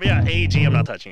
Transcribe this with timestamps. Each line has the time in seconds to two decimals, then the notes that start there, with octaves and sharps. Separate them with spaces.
0.05 F2 G#2 B2
0.33 F#1
0.54 A2 D3 D#3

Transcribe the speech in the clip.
yeah, AG, I'm not touching